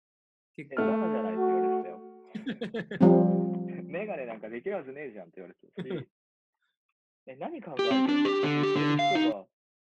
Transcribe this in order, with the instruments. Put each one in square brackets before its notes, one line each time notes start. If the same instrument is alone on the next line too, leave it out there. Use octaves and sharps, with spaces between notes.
[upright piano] A3 F6
[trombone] F#4
[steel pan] F3 G3 C4
[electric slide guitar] G4
C4
D4
G4
D3
G4
D3
F5
D#4